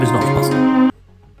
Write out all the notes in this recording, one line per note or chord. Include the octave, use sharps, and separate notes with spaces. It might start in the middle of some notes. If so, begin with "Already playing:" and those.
Already playing: F#3 D#4 F4
C#3
C4 D#4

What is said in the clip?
bisschen aufpassen.